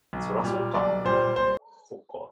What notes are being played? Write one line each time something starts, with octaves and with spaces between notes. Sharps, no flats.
B1
A#2 G3
B1 D5
A#2 G3 C5
C5